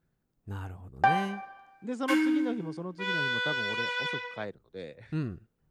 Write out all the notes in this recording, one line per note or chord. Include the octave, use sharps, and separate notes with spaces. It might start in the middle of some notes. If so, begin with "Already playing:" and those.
G5
D#4
B4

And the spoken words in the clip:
どなるほどねで、その次の日もその次の日も多分俺遅く帰るので、うん